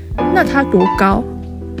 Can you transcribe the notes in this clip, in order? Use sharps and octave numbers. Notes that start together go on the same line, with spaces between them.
F3 B3 D4 G#5
A5
B5